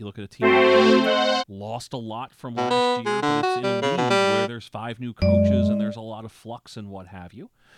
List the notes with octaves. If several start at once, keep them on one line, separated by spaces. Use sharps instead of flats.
A3 C4 F#4 C5
C5 D#5 F#5
B2
B3
G#3
D3
F#4
G3
C#3
B2
G3
F#2 G#3 D5